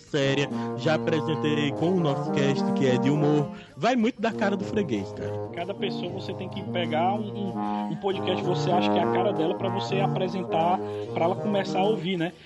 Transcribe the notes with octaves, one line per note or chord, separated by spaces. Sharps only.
G#2 C3
A#2
A#2
G#2 C3
D3 F3
D#3 G3
G3 A#3
G3 A#3
F3 G#3
A#2
G#2 C3
G#2 C3
G#2
A#2
A#2 D3
G#2 C3
A#2
A#2
G#2
G#2 C3
A#2 D3
G#2
A#2
G#2
A#2
A#2 D3
A#2
G#2
G#2
A#2
C3 D#3
D#3 G3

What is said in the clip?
séria. Já apresentei com o nosso cast que é de humor. Vai muito da cara do freguês, cara. Cada pessoa você tem que pegar um, um, um podcast que você acha que é a cara dela pra você apresentar, pra ela começar a ouvir, né?